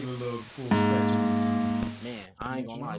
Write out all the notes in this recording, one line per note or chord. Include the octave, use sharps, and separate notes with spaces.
G#2 A#3